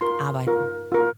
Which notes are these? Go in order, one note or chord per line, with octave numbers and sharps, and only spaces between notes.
F4 A#4 C6
F4 A#4
F4 A#4